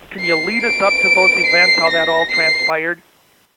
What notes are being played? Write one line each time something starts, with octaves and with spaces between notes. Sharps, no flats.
C7
D7
C7
A#6
C7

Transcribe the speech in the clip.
Can you lead us up to those events? How that all transpired?